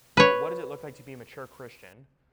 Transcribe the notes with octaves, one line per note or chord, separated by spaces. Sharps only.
B4 C#5